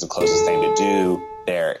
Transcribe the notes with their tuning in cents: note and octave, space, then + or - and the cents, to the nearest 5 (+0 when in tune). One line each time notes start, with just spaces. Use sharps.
A4 -25